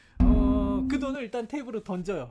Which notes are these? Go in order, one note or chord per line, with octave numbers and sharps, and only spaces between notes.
C4